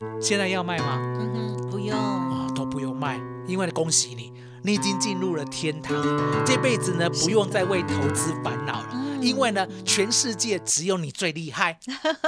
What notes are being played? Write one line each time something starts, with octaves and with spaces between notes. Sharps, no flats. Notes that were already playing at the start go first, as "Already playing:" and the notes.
Already playing: A2
B2
C3
B2
C3
D3
D3
B2
A2
B2
A2
G2
G2
A2
B2
A2
A2
A2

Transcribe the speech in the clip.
现在要卖吗？嗯哼，不用哦，都不用卖，因为恭喜你，你已经进入了天堂了。这辈子呢，不用再为投资烦恼了，因为呢，全世界只有你最厉害，